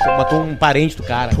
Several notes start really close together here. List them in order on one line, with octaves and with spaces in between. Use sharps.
G5 F5 C5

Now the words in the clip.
Então, matou um parente do cara.